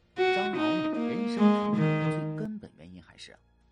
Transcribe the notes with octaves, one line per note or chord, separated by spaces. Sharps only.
F#4
D#4
A#3
G#3
D#3